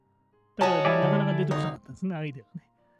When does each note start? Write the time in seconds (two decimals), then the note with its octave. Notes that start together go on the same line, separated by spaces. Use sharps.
0.61 C#4 D#4 F#4 G#5 A5
0.85 G3 E4 D5 G#5 A5
1.02 D3
1.51 G#1 D#4